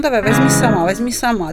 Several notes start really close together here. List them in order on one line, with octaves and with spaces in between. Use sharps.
C4 C#3 G#3 E3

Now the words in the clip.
давай, возьми сама, возьми сама.